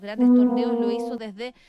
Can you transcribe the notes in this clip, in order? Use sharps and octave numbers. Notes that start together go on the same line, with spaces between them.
B3
A#3